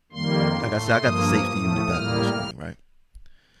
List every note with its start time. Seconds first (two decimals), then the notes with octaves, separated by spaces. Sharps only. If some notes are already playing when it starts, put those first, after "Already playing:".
0.12 F2 D#3 G3 A#3 C6
0.57 A2 A3
1.02 G2 F3 A#3 D#6
1.47 A2 F3 A3
1.91 A2 G3 A#3 F6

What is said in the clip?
like I said, I got the safety unit back on the screen, right?